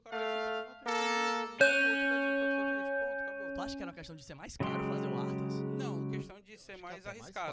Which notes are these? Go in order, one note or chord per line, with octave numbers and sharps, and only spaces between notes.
A3 F5
A#3 A4
C#4 C#5 G6
C#3 F#3 G#3 G4 C6